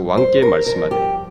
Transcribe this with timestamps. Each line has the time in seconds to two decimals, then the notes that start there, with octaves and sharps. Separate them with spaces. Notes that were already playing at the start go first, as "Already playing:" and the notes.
Already playing: G2 F3
0.17 C5
0.42 A#4
0.66 G2 F3 A#4
0.91 G4